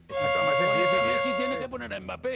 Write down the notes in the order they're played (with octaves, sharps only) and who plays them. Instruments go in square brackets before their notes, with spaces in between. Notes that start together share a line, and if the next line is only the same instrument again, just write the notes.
[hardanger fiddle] C#5 F5